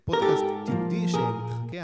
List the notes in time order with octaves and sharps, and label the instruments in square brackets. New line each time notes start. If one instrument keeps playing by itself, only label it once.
[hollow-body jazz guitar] A#4
G#2 G4 A4
F3 A#3
A#2 G#4 A#4